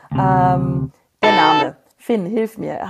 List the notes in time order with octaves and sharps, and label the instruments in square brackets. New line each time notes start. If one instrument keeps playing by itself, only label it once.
[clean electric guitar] D2 C3
[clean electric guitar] D#4 F#4 B4 [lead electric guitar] A4